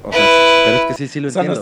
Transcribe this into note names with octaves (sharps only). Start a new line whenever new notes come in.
E4 B4